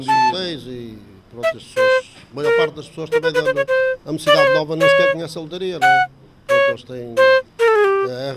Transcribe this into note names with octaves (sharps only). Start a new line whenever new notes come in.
A5
E5
C5
A#4
A#4
B4
B4
C5
C#5
C5
D5
C#5
C5
C#5
F#5
C#5
C5
A#4
A4
G#4
G4